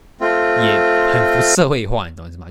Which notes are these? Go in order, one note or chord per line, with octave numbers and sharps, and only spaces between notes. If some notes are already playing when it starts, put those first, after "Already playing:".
A3 C4 F4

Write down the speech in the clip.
也很不社会化，你懂我意思吗？